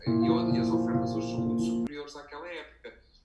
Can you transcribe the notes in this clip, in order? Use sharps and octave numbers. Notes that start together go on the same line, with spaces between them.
A#2 E4
F4
F3
E4
A#2
F3
A#2 F4
F3
A#2
F3